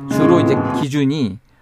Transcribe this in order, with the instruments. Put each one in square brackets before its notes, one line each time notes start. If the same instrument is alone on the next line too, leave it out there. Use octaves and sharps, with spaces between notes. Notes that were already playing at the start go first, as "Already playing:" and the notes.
Already playing: [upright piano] C#3
[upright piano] C#3 [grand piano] G#3
[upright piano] A2
[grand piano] E3
[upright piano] A2
[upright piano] G#2 [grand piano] B2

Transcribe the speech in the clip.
주로 이제 기준이